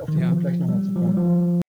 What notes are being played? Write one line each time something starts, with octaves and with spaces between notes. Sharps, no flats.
D#3
F3
G3
F3
G3
F3